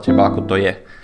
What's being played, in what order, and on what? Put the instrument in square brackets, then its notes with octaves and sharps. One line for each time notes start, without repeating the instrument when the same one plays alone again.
[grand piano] G2 E3 A3 E4 [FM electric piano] C4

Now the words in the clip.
teba, ako to je